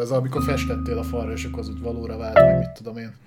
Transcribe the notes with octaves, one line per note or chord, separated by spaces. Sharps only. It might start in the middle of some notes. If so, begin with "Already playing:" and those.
D#2 C4 D#6
C#2 C3 F3 D5 E5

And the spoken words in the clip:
Ez amikor festettél a falra, és akkor az úgy valóra vált, meg mit tudom én.